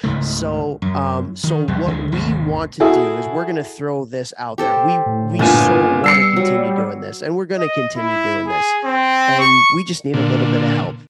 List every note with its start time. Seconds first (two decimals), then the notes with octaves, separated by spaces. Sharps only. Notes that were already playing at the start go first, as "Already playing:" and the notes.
0.04 C#2 G#2 C#3 A3
0.82 F#2
1.44 D#3
1.68 E2 G3
1.86 D2 D3 D#3 G#3
2.12 G#1 D#2 C3
2.80 E4 F#4 G#4 A4
4.58 G4 A4 C5
5.06 A2
5.39 G1 A#2 B3 G#5
6.04 G3 E6 C7 C#7
6.36 F#3
7.57 D#5
7.96 E4
8.47 G#4
8.84 C4
9.39 C#6
10.14 A#2 D3